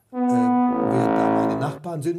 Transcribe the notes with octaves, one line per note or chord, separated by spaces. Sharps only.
B3
A1